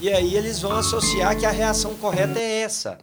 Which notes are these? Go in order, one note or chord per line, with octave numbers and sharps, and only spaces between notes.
E1 C#2 F#2
D2 E3
F#2 C#6 D#6 E6
F#1 E3 A3 D4 C6
D3 E3 F#3 C#4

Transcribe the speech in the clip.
E aí eles vão associar que a reação correta é essa.